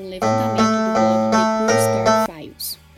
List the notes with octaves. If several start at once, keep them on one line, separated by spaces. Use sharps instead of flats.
A2
A3
A2
A3
A2 A#4
A3